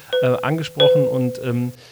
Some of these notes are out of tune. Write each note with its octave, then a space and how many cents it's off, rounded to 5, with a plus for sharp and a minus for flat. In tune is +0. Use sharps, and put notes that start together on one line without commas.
B4 +30
B4 +45